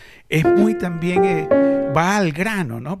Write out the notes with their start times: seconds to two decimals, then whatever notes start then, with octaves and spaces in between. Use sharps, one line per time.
0.45 F4
1.16 G4
1.51 C#4